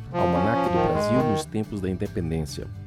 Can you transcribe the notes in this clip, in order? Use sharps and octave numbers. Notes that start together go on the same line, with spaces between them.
F3
C#4
F3
D#3
G#3
D#3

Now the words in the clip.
Almanac do Brasil nos Tempos da Independência.